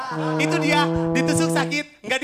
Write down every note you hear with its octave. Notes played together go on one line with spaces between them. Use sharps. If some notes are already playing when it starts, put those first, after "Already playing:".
D#3
E3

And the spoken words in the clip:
Itu dia, ditusuk sakit, nggak